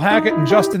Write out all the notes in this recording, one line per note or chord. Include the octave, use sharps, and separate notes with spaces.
D#4
E4
G4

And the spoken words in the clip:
Hackett and Justin